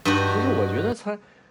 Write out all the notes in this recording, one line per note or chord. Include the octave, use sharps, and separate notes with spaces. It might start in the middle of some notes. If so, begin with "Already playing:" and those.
G2 D#4 F#4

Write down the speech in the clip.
其实我觉得才